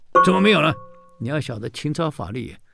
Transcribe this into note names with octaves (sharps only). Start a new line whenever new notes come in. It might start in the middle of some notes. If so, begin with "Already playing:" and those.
C5 C#6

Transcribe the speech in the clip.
怎么没有呢？你要晓得清朝法律，